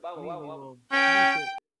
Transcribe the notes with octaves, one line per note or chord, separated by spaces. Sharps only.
C#4 G5